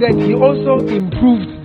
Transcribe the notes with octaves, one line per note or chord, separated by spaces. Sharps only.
D#3 G#3 D#4
G#3 D#4 A#4